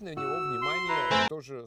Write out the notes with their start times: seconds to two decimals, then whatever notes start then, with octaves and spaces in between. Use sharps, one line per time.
0.17 F#4 E6
0.61 C6
0.89 E4 B4 A#5
1.11 F#2 A3 C4 G#5 E6